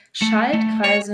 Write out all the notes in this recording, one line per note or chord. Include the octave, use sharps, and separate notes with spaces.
A3
A3
C#5